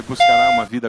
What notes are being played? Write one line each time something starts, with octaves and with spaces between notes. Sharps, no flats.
F5